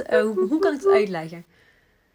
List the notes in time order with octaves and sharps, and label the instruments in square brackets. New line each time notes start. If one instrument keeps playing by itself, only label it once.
[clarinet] B4
F#4
G4
G4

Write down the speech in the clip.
Uh, hoe, kan ik het uitleggen?